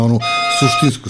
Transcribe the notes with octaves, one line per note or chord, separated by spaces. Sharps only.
F5 D#6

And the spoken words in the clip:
onu suštinsku